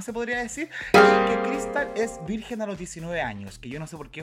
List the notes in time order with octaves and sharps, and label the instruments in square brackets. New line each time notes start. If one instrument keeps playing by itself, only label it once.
[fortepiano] G3 G#4 F5 [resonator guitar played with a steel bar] A#3 C4